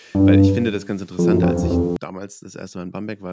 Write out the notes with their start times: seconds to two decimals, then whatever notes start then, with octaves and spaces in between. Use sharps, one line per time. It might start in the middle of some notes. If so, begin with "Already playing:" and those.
0.15 G2
1.19 F2
1.32 F#2
1.43 F2
1.63 E2
1.70 F2